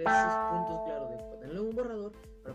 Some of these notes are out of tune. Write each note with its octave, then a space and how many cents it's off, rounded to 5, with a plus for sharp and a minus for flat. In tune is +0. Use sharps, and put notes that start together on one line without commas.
A3 +0 G5 +0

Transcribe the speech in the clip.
esos puntos claros de en un borrador para